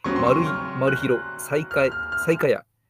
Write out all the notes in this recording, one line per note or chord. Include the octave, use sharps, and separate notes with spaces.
C#3 F#3 C4 C#6
C6
C#6
F6
F#6
F6
F6
F6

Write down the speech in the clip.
丸井、丸広、西海西下屋、